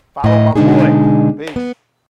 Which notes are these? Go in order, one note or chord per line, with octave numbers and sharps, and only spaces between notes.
A2 D#5
B2 D3 G#3 D4 D#4 G#4
B3